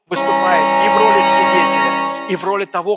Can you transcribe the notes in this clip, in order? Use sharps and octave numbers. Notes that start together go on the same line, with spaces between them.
E3 G3 C#4 A#5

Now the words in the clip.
выступает и в роли свидетеля, и в роли того,